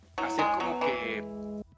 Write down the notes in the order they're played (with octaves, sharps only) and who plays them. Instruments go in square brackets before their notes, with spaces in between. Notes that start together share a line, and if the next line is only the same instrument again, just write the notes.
[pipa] F#3 [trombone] E4
[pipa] G#3
[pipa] F#3 [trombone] B3
[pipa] E3
[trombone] G#3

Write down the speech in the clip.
hacer como que